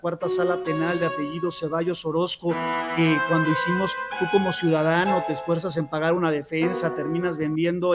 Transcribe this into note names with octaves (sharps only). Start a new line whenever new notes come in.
F#4
C#5
E3 B3
C5
B4 C5
F#5 G#5
A4 C5 E5 G#5
A#3 B3 F#4 G4